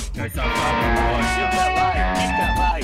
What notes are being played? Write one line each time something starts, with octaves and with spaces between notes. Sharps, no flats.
D3 A#4
A#2
F#4
F#2
A5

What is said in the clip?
que safada Vai, gosta. senta, vai, quica, vai,